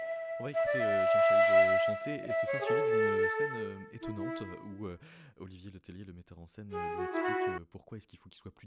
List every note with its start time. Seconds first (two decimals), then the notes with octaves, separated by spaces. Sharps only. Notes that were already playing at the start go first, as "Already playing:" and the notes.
Already playing: E5
0.54 E5
0.66 D5
0.79 E5
2.23 D5
2.27 E5
2.47 C#5
2.61 G#4
2.66 A4
4.01 E4
4.17 E4
6.71 G#4
6.97 F#4
7.12 E4
7.23 F#4